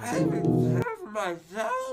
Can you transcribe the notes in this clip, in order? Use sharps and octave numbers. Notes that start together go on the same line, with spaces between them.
D#3
C#3 E3
E3
B2 D#3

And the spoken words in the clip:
I have a chair for myself.